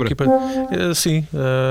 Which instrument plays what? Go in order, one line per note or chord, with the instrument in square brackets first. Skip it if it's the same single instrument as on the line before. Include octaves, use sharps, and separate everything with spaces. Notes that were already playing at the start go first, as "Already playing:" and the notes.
[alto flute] C4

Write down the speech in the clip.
uma equipa, sim,